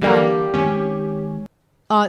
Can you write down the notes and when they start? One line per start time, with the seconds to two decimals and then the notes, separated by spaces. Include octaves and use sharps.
0.02 D3 E3 G3 A#3 G4
0.54 D#3 G#3 C4 C#4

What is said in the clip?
guy uh,